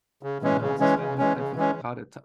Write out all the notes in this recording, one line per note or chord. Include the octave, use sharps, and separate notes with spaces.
C#3
E3 G#3 C#4
C#3
E3 G#3 C#4
C#3
E3 G#3 C#4
C#3
E3 G#3 C#4